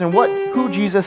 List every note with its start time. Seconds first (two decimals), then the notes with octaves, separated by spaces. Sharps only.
0.12 G4
0.54 C#4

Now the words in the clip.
and what who Jesus